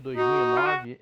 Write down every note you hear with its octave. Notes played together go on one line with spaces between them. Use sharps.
D#4 F#4
F4
F#4